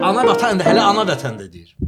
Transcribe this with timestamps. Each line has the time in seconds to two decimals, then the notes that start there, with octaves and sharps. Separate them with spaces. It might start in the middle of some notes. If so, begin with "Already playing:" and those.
Already playing: E3 A#3 C#4 C5
0.23 A#4
0.66 E3 A#3 C#4 E5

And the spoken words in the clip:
Ana vətən də hələ ana vətən də deyir.